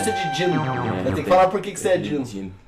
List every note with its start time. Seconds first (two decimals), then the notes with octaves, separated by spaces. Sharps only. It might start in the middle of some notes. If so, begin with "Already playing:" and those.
Already playing: G5
0.52 D#3
0.63 C3
0.73 B2
0.85 A2
1.09 G2